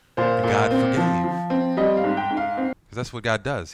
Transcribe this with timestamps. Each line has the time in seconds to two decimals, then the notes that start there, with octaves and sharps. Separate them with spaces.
0.17 A#2 C5
0.43 A#2
0.71 C4
0.97 F3
1.24 F3
1.50 C4
1.77 G3 D#5
1.97 F5
2.04 G#2
2.17 G5
2.30 G#2
2.37 F5
2.57 C4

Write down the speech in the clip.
and God forgave. Because that's what God does.